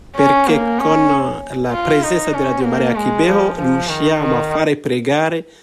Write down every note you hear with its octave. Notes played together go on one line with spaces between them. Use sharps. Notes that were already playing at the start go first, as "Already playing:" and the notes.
C#4
A#3
C#4
F4
D#4
C#4
A#3
G#3
F3
F3
D#3
D#3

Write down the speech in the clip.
perché con la presenza di Radio Maria Kibeho riusciamo a fare pregare